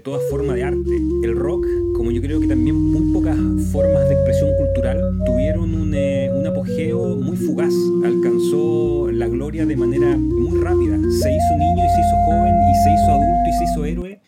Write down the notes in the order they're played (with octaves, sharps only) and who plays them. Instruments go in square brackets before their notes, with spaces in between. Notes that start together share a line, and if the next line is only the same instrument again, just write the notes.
[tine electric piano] C#3 [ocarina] B4
[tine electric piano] C#2 [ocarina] G#4
[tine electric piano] F#3 [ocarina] F#4
[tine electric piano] C#2 [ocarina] F4
[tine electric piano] C#2 [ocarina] F4
[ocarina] D#4
[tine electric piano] F#3
[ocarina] F4
[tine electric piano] C#2
C#2
G#1
F#2
G#1
F#2
[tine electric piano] G#1 [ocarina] D#4
[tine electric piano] F#2
D#3
G#1
F2
F2
F#3
F2
[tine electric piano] F2 [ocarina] C#5
[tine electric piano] C#3
F2
F2
G#1
G#1
F#3
F#3
[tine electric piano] G#1 [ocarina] D#5
[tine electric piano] G#2
G#2
F#3
[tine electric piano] F#3 [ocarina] C#5
[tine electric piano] A#2
F#3
F#3
[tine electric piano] A#3 [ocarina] B4
[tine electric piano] A#2 [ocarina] A#4
[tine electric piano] F#3 [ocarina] G#4
[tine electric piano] F#3
[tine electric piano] B3 [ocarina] F4
[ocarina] D#4
[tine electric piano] A#2 [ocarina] F4
[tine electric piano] F3
F3
B3
F3
B3
A#2
B1
G#3
B1
G#3
[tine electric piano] B2 [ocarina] D#4
[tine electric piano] B2 [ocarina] F4
[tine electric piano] C#4 [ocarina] F4
[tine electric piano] B1 [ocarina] D#4
[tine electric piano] F2 [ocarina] F4
[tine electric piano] F2 [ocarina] F4
[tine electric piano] F2 [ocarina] F4
[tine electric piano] F3 [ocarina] D#4
[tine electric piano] A#3 [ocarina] F4
[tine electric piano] F2 [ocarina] D#5
[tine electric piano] F2 [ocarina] F5
[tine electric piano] F2 [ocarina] F5
[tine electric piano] G#1 [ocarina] F5
[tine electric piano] G#3
G#1
G#3
F#2
F#2
G#3
G#1
B3
B3
F3
F3